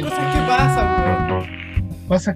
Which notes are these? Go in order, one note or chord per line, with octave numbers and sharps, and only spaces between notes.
F#4
D#3
C#3
E2
E2
F#2
E2
F#2
F#2